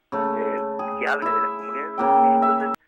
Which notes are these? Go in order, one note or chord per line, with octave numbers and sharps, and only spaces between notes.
C#3 A3
G#4
E4 E5
C#3 A#3 G5
E5